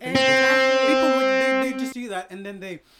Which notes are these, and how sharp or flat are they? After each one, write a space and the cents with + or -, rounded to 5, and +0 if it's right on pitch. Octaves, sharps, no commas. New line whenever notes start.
C4 +15